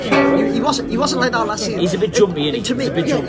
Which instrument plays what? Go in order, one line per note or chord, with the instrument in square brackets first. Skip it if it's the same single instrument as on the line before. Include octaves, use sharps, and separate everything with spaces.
[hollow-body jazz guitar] C#4 G4 C#5 D5 A5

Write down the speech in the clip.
He, he wasn't he wasn't like that last season. He's a bit jumpy, isn't he? To me, He's a bit yeah, jumpy.